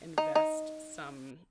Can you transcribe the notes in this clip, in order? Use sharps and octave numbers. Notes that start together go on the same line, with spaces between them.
D#4
D#4